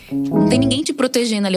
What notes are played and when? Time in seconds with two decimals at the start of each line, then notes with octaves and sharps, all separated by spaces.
0.11 C#3
0.31 E3 G#3 D#4
0.52 A2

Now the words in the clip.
não tem ninguém te protegendo ali.